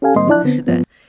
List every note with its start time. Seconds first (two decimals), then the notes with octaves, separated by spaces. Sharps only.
0.02 C#4 G4 A4 F5 G#5
0.16 A2 D#3 A#3 C4 D#5 C6
0.27 F3 D4 E4 D5 A5 F#6
0.44 D3 B3 C4
0.67 G2 F3 B3 C4